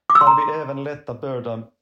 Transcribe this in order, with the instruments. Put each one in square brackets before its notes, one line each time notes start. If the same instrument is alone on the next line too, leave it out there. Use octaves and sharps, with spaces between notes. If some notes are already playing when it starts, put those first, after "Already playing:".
[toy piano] D6
E6
C6
A#5